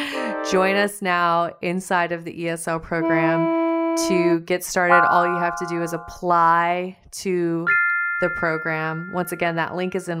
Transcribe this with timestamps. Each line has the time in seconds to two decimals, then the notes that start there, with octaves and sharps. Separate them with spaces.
0.13 D#4 G4 A4 C5 D5
3.00 E4
4.89 F5 G#5 C6 D6 F6 F#6
7.67 F6 A6 C7 D#7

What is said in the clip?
Join us now inside of the ESL program to get started. All you have to do is apply to the program. Once again, that link is in